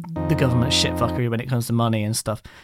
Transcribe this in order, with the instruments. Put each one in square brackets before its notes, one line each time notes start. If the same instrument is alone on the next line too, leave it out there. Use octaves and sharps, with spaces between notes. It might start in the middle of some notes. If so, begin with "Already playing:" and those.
[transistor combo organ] F2 D#4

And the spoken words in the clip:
the government shitfuckery when it comes to money and stuff,